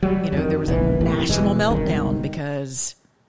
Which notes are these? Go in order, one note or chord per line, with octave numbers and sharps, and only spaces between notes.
F#3 G3
F2 D#3
E1 A#1 E3 B3
E2 A2 C3 D#3
E2 B2 E3 G#3
G1 C2 G#2 D#3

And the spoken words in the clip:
you know, there was a national meltdown because